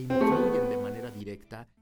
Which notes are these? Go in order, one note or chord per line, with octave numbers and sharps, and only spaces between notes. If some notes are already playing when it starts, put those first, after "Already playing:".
C4
A3
B3